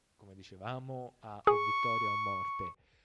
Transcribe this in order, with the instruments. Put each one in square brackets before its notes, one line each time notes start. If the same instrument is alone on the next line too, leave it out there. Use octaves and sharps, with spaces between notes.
[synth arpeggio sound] G#4 [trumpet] C#6